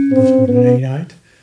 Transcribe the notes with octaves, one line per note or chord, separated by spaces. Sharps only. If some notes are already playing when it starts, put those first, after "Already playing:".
Already playing: C#4
C4
B3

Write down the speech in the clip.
Dat is gewoon een eenheid.